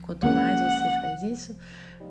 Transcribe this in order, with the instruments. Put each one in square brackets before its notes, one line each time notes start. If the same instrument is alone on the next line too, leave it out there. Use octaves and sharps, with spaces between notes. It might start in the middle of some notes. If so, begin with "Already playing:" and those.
[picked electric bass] G#3 A#3 C#4 [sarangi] F#5